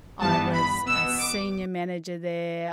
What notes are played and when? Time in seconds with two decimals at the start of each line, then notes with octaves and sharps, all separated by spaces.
0.21 G2 E3 G3 B3 A5
0.55 B5
0.87 B2 B3 E6
1.20 D6